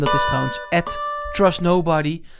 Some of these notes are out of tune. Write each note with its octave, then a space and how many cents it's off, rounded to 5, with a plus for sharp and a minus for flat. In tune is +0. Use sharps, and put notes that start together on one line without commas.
B4 +0 D5 +15
D5 +0 D6 +0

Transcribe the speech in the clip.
Dat is trouwens @trustnobody